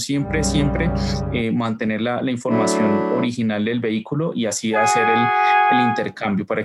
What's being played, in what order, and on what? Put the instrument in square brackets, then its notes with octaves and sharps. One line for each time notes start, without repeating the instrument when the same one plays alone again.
[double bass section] B1 F#2 C#3 G3
[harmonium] F#3 A3 D4 E4
[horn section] F#4 G#4 F#5 G#5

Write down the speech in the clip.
siempre, siempre mantener la, información original del vehículo y así hacer el, intercambio para